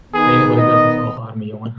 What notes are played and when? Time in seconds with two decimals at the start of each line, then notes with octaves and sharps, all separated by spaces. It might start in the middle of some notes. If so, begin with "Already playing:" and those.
0.12 D#3 B3 D#4 G#4
0.57 D#5